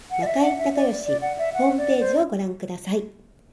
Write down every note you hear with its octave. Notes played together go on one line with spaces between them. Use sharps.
F#5
D5
E5
F#5
E5
D5
D5
F#5
E5
F#5
D5
C5